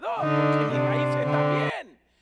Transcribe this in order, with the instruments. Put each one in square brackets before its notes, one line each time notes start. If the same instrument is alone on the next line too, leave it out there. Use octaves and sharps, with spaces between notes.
[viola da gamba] D3 [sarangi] D#4
[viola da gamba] C3 [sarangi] D4
[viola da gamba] D3 [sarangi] C4